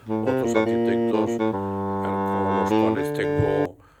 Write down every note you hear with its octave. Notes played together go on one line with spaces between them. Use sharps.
A2
C3
A#2
A2
A#2
A2
A#2
A2
G2
A2
D3
D3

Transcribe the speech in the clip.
otros arquitectos con los cuales tengo